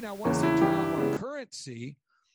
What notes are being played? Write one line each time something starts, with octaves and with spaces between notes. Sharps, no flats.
E2 C#3 E3 A#3 C#4
E4
G2 E3 G3 G4
C#3 G#3 B3